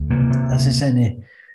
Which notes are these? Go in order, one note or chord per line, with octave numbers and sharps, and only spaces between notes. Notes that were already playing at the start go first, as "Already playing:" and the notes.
Already playing: D2
C3 A#3
C3
D2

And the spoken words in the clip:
dass es eine